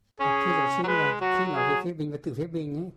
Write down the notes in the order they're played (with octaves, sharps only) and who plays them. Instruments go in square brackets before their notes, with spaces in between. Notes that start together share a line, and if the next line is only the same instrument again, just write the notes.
[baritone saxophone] C#4 [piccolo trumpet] G#4
[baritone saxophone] F#3
[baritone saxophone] G#3 [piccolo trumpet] B4
[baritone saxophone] F#3 [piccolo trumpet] F#4
[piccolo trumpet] G#4